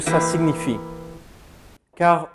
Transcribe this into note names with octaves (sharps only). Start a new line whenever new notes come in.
E3 A#3 E4 G4 B4